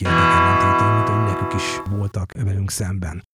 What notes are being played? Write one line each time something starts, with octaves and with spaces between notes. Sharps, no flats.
B2 E3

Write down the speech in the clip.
érdekellentéteink, mint hogy nekük is voltak velünk szemben.